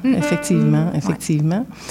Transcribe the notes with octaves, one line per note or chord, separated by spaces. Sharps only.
D4
A3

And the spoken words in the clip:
Mm. effectivement, effectivement.